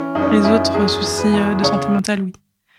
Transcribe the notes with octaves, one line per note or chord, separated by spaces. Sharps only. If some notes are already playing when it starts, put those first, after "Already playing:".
Already playing: E3 C#4
F#2 D#4
C#4
D#4
F#2 E4
E2 G#4
E3
B4
E2
C#3 C#5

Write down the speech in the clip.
Les autres soucis de santé mentale, oui.